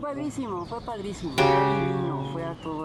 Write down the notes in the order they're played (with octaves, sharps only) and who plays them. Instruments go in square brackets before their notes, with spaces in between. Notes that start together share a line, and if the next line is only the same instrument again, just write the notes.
[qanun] C#3 F#4 G4 G5